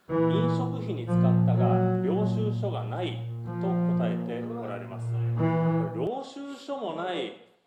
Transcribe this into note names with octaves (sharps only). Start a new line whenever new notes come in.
A#2 E3
A#2 F3
F#3
A#2
A#2
F3
A#2
A#2
E3